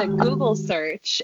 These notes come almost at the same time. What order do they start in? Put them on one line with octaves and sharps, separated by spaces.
G#3 G4 D#3 F#4